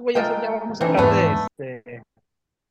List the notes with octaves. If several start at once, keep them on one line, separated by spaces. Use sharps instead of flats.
G#3 A3 F4 A#4 D#5 G5
E3 C4 C#4 D#4 A4
E2 G#2 A3 D4 B4 C#5